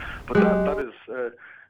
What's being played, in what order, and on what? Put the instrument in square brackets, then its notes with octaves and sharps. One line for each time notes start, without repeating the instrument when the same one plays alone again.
[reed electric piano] F#3 D#5 F#6 [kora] G#3 G4